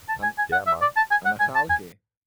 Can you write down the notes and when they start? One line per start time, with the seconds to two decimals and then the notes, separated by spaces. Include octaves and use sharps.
0.09 A5
0.23 G#5
0.38 G#5
0.52 F#5
0.67 E5
0.81 D5
0.97 A5
1.11 G#5
1.25 F#5
1.40 G#5
1.55 A5
1.70 G#5